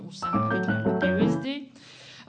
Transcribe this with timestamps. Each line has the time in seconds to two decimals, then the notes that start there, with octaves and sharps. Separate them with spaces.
0.22 E6
0.33 A2 D6
0.50 F#3 A3 G6
0.68 A2 F#6
0.85 F#3 A3
1.02 F#2 G6
1.19 C#3 E3 A3